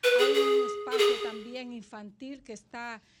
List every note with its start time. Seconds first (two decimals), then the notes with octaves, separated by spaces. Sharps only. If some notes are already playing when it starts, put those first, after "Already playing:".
0.04 B4
0.19 G#4
0.35 G#4
0.92 A4
0.98 G#4